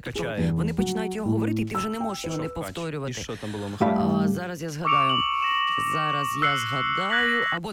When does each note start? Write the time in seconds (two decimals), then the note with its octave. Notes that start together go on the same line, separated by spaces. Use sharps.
0.15 G#4
0.38 E2
0.78 F#3
1.25 A2
1.75 E6
2.00 G5
2.24 B4
3.81 G2 G3 A3 G4 F5 B5
4.85 C#6 D6 E6 C#7 D7 F7
5.10 F#7
5.42 A#6 E7
6.42 E6 F#6 C7 C#7 F#7
7.10 F#6 G#6 A#6 B6 F#7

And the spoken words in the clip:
Тобто вони починають його говорити, і ти вже не можеш його Шов не повторювати. І що там було механіка? А, зараз я згадаю. Зараз я згадаю або